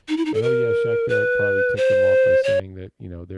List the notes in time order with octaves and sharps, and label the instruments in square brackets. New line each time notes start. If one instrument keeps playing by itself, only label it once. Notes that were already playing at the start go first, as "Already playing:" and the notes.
[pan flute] D#4
E4
D#4
A4
A#4
B4
C5
C#5